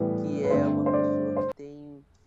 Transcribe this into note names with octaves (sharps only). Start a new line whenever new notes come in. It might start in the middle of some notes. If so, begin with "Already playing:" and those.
Already playing: A2 E3 G3 B3 B4
B4
G2 D3 A3 C4 C5
C5
D5
C5